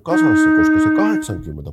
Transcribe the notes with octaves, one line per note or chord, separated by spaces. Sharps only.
D#4